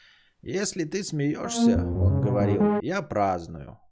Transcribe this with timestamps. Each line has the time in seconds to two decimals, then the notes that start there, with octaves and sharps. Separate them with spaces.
1.45 A#3
1.76 F2
1.95 F#2
2.10 C#3
2.22 B2
2.39 G#2
2.60 G#3